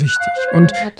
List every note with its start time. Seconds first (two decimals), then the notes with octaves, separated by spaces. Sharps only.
0.05 F#6
0.19 F5
0.35 C5
0.47 C#5
0.71 F5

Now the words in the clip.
wichtig. Und man hat